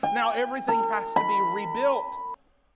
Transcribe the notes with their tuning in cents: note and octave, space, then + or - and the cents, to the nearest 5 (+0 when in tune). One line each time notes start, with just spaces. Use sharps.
G5 +45
A#4 -40
B5 +0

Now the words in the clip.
Now everything has to be rebuilt.